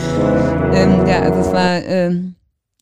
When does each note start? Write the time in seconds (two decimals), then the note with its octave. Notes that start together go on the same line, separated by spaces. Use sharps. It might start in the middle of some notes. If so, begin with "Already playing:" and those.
Already playing: E2 C#3 E3
0.15 G#2
0.59 F#2